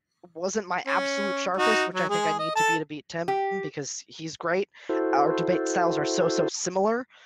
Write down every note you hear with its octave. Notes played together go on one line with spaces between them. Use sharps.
C#4
D#4 F#4
F#3
G#3 G#4
D#5
A4 A5
G4
E4 F#4 A4 C5